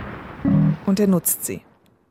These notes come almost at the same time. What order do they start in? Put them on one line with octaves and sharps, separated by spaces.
C#4 G#3 G3 D#3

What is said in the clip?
Und er nutzt sie.